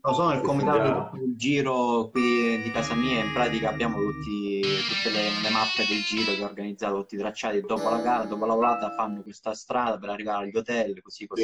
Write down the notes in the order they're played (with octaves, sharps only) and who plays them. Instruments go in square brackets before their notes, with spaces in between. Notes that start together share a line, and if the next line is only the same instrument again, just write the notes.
[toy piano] A5
B4
A5
A#5
[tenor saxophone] B3 [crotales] D6 D7 [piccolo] A#6
[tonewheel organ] D2 C3 D#3 [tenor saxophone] G#4
[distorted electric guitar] D3
A#3
G3
F3
G3
F#4
F#4
F4
E4
[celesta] G#4
[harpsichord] E3 D4
[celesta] F5 E6 E7